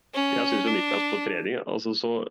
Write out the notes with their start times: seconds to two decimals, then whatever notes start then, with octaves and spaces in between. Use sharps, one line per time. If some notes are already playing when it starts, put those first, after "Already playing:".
0.15 C#4
0.67 D4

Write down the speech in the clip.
jeg jo Niklas på trening altså så,